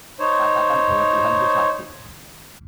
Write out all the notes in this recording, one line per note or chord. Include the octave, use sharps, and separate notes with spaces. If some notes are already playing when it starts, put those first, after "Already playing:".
D#4 C5 C#5